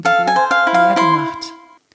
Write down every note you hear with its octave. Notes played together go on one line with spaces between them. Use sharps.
A4 F5
G#5
C5
F5
E4
F5
E4 C6